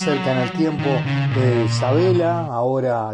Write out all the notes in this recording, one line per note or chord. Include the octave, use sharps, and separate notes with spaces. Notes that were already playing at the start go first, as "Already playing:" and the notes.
Already playing: F#3
D#3
C#3
A#2